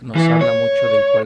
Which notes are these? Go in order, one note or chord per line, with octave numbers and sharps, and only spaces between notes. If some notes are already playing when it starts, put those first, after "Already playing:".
E3
C#5